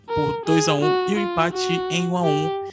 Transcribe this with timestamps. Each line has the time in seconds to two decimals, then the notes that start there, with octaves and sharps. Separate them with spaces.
0.09 A#4
0.46 G#4
0.82 F#4
1.17 F4
1.53 F#4
2.23 G4